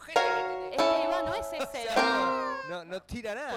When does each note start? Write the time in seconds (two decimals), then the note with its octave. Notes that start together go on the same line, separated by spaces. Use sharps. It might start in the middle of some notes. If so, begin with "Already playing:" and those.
0.16 F#4 A#4 C#5 F5 A#5
0.78 C#4 E4 A4
1.96 C4 G4 A#4 C5